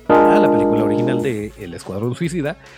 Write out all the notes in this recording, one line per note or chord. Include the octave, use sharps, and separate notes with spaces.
G#3 D4 F4 G#4 A#4